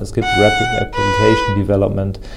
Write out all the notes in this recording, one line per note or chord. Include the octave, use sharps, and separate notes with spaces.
F#5
B4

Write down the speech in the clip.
es gibt Rapid Application Development,